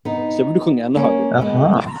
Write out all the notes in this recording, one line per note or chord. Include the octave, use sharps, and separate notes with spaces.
B3 D#4
A#3 C#4
G#3 B3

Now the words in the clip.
Så jag borde sjunga ännu högre. Jaha.